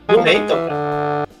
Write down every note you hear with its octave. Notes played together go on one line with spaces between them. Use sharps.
G#3
F3
A3
G#3
E3
D3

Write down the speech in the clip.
No rental, cara.